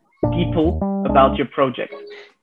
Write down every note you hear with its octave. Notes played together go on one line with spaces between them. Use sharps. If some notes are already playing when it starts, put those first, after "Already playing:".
F1 A#2 D4
D#2
G3
C2 G#3 D4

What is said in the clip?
people about your project.